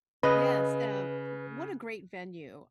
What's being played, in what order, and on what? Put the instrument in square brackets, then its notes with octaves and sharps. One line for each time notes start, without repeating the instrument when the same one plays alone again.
[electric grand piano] C#3 F#6 [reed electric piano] B4 [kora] D#5